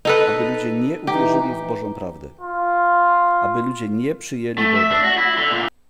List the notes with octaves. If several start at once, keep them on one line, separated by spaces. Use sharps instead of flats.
D#4 A4 B4
E3 D#4 G4
F4
A3
E5
D4
F#4
E4
D3
A#2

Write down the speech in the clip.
aby ludzie nie uwierzyli w Bożą prawdę, aby ludzie nie przyjęli Boga.